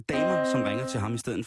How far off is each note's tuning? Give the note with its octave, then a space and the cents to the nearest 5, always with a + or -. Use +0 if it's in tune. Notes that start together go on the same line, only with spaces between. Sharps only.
C4 +0 D#5 +0